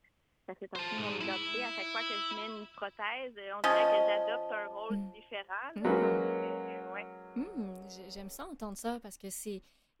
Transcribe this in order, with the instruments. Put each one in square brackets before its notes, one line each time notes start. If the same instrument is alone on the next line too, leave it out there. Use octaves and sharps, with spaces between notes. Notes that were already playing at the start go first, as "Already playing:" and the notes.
[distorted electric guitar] C5 A5
G#2 G#3
E4
[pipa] F3 C#4 D#5
[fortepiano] F#3 G#3 A#3 C#4 B4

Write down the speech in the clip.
ça fait partie de mon identité. À chaque fois que je mets une prothèse, on dirait que j'adopte un rôle Mm. différent. là. Mm. Donc, ouais. J'ai- J'aime ça entendre ça parce que c'est